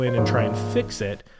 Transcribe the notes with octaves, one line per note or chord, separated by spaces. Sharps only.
C5
G#2 F3 A#3 C#5
D5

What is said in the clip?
in and try and fix it,